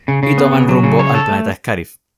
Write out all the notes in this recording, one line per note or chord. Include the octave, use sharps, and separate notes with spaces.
C#3
C#3
B3
C#3
F#3
C#3
C#5
A4
A3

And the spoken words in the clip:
y toman rumbo al planeta Scarif.